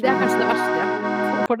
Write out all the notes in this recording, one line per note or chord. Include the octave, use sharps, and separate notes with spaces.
B2 G#3 D#4 F#4
B2 G#3 D#4 F#4